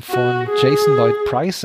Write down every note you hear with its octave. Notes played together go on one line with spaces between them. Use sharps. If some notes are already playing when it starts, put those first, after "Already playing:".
F#4
G#4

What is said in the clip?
von Jason Lloyd Price